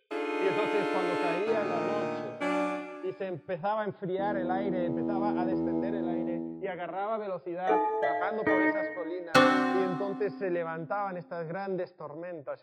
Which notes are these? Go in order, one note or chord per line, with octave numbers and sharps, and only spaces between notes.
D4 D#4 F4 G#4 A4
A#2 D3 D#3 A3 D#5
F#3 C#4 D4
E2
E2
D#4 A4 E5
D5 D#5 F5
D#4 A4 D#5 C6
C4 D4 F#4